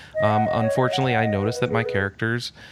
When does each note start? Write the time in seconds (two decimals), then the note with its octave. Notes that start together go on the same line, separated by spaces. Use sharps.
0.15 D#5
0.31 F#5
0.46 D#5
0.61 C#5
0.76 D#5
0.93 F#5
1.08 F#5
1.24 D#5
1.39 B4
1.55 B4
1.70 G#4
1.86 B4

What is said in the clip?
Um, unfortunately, I noticed that my characters,